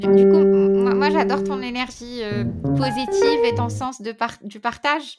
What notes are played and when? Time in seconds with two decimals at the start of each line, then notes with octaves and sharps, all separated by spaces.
0.03 G3
2.31 A#2
2.45 E2
2.64 C#3
2.82 G#5
3.08 G4
3.22 A#4
3.51 G#2